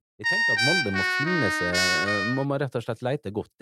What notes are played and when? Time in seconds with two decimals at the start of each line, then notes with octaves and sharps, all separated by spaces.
0.24 A#5
0.57 G5
0.94 F#4
1.25 D#4
1.73 F#4
2.06 D#5